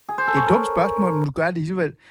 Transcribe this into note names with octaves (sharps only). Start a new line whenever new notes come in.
G#4
C5
A4
C#5
A#4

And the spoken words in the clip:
det er et dumt spørgsmål, men du gør det alligevel.